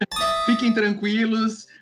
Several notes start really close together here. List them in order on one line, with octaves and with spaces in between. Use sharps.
A5 D#6 E5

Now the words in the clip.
fiquem tranquilos,